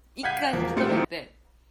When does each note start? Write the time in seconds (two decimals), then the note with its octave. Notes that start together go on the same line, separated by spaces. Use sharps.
0.23 F5 F#5 G6 G#6 B6 D#7
0.53 E1 F3 A#3
0.76 A#2 G3 A3 C5 A6 C#7
0.89 D#3 F3 F#3 A#3 C4 E4